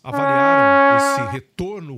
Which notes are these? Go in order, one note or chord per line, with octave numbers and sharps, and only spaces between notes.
C#4